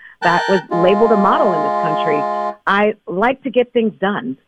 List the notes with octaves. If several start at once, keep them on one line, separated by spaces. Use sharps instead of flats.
A#4 G5 A5 F#6
G#3 F4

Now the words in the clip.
that was labeled a model in this country. I like to get things done.